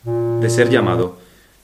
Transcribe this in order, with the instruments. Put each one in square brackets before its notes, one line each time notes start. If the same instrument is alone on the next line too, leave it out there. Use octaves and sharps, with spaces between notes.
[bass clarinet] A#2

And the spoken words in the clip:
de ser llamado